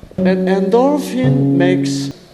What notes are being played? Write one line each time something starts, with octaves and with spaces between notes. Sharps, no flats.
F#3
C#3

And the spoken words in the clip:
And endorphin makes